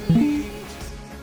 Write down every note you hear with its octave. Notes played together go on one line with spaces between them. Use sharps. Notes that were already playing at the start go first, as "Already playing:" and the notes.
E3
A#3
D4